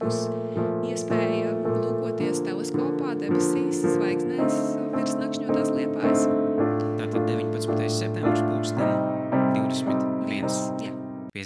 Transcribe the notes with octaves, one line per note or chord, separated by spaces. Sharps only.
A#2 F3 A3
A#2 F3 A3
A#2 F3 A3
A#2 F3 A3
D3 F3 A#3
D3 F3 A#3
D3 F3 A#3
D3 F3 A#3
D3 A3 C4 D#4
D3 A3 C4 D#4
D3 A3 C4 D#4
D3 A3 C4 D#4
A2 A3 D4 F4
A2 A3 D4 F4
A2 A3 D4 F4
A2 A3 D4 F4
C3 G3 C4 D#4
C3 G3 C4 D#4
C3 G3 C4 D#4
C3 G3 C4 D#4